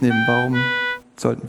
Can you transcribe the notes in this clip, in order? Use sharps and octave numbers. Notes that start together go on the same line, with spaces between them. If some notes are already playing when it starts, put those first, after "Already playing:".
G5
B4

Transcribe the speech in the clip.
nehmen? Warum sollten